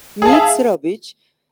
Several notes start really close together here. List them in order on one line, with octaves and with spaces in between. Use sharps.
G#4 A5 F5 E5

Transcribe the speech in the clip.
nic robić.